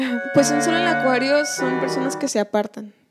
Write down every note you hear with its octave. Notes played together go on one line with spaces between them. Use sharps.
C#5 F#5
D3 A#3
D#3 E3 G3 F#4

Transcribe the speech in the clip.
Pues un sol en acuario son personas que se apartan,